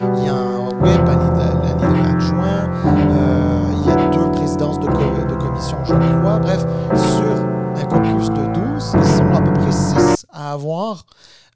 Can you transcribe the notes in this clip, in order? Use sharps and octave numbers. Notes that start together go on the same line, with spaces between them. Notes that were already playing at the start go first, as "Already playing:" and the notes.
Already playing: B2 G3 B3
E1 E2 C3 F3
F2 C3 D#3
F1 D#2 D3 G3
D3 F#3 B3 E4
C#2 C3 E3
E2 C3 E3
C3 D#3 F#3 A3
A1 A2 E3
G1 F#2 C#3 E3 A3
A#2 F#3 A#3 D4 F4